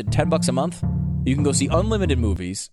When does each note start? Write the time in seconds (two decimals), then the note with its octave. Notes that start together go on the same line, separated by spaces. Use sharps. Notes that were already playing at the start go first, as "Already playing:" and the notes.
0.07 D2 A2
0.25 F3
0.83 D#2 G#2 C#3 F3
1.38 G#2 C#3 E3 F3
1.70 C#2 A#2
2.05 E2 B3